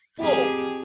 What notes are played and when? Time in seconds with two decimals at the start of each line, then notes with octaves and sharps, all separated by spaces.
0.19 F2 G4 G#4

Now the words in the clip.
full